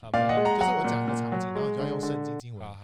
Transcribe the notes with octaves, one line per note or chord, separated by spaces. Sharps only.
A#2 D5 F5
D#5 F#5
G#3
F#5 A#5
F#3 F#5 A#5
A#2
A#2
F#3
G#3
D3
D3